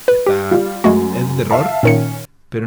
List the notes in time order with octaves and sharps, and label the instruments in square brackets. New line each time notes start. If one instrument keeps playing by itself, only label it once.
[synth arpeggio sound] B4
G4
[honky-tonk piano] G3 F4
[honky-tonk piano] F#2 [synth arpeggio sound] G#3 A3 F#4
[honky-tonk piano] E5 F5 A5
[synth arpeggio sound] A#2 D#3 C#7 [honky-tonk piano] C#4